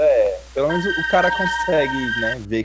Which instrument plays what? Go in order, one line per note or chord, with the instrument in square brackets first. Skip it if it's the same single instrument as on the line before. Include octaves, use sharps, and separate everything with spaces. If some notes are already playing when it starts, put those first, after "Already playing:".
[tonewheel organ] A#5 G6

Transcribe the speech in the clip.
É, pelo menos o cara consegue, né, ver